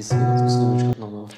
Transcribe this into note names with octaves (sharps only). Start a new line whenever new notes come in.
B2